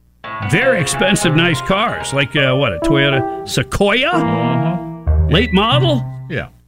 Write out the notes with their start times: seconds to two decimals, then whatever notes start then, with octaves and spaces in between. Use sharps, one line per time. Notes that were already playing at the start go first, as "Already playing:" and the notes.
0.24 A2
0.42 B3
0.61 F3
0.79 C#3
0.94 E3
1.08 G#3
1.22 C3
1.39 A#4
1.52 F4
1.69 A#4
1.88 G#3
2.00 A#4
2.37 D5
2.82 E4
3.13 G4
4.13 E3 A#3
5.07 D#2
5.36 B6
5.72 C3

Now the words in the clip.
very expensive, nice cars, like uh, what, a Toyota Sequoia? Uh huh. Late model? Yeah.